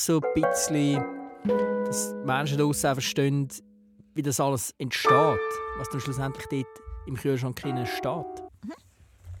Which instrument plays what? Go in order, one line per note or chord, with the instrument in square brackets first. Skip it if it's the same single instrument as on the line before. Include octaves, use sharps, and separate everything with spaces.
[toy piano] F#4 A4 B4 F#5
B4 C#5 D5 F5 G5 C#6
C#4 F4 A#4 F#5
[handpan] G#3 B4
[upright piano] A4 D6 A6
[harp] D#4 E4 F#4 G4 F5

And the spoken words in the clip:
so ein bisschen, dass Menschen daraus auch verstehen, wie das alles entsteht, was dann schlussendlich dort im Kühlschrank steht.